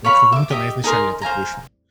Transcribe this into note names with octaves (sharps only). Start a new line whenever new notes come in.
C#5 F5 B5 C#6
E5 D6
G4 D#5 E5 D6
D#4 G#4 A#4 C6
C5 F5 G#5 A#5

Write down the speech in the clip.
Вот как будто она изначально так вышла.